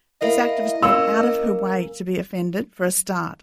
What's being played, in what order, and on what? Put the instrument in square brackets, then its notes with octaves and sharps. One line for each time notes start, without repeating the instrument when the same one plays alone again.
[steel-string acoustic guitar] E4 A#4 F5 [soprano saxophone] D#5
[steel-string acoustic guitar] A#3 C#4 A#4 [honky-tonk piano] E6